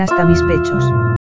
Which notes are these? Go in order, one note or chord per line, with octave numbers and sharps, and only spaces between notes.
F4 E5
D1 E2
C3 G3
G2 A#2